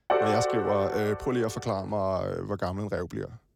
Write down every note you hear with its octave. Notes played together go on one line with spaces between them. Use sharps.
F#4 G4 A4 C5 D5 F#5